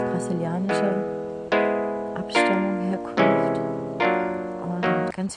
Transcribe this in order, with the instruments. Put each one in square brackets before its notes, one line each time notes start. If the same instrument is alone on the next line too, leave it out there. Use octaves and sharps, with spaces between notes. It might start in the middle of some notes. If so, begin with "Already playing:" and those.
Already playing: [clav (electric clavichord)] B2 G#3 B3
E3 G#3 B3
G#3 B3 E4 G#4 C5
A#3 D4 F4 A#4
C3 E3 G#3 C#4 E4
F#3 A#3 D4 F4 A#4
D#3 F#3 A#3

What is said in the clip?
brasilianischer Abstammung, Herkunft. Und ganz